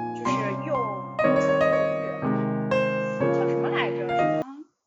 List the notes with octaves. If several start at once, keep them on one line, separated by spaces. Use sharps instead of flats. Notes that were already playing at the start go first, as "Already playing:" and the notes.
Already playing: A#2 F3 D#4 G#5
C3 G3 C#4 C6
C6
D#5
D#3 G3 C4 C#5
C#5
C#5
D#5
C#5
C3 D#3 G#3
C5
C#3 F3 A#3 C#5
F5
D#3 A#3 D#4 D#5